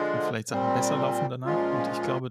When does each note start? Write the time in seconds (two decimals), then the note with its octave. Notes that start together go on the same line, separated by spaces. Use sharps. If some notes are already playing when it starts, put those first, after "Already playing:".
Already playing: D3 F3 G#3
0.49 A#2 G3 C4
1.46 A#2 F3 G#3 C#4 F4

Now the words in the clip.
ja. und vielleicht Sachen besser laufen danach. Und ich glaube,